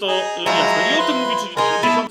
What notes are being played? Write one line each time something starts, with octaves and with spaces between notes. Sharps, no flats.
D#4 G#4
F3 F#3 G#3 E4 A#5
B4 C6
D#4 G#4 A#4 G#5 C6
B3 E4 A5